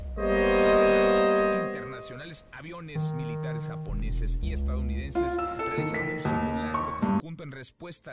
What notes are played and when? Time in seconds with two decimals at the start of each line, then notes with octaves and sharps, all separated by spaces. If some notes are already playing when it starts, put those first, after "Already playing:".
0.18 G3 A#3 B3 C5 C#5 D#5
2.95 D#3
3.88 E1
4.42 C#2
5.15 F4
5.39 E6
5.59 A4
5.77 D#3
5.94 B6
6.25 D#2
6.74 C#6
7.02 G2